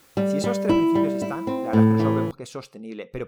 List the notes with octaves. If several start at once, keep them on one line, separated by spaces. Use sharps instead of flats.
G3
G3
E4
G3
E4
C4
A2
E3